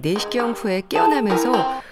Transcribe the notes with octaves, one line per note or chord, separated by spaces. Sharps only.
G#3
G3 A#3
G#4 A4 A5
E4 A#4 G#5
C4